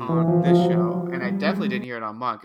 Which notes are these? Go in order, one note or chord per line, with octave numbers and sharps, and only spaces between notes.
E3
F3
F3
F#3
F3
G3
G#3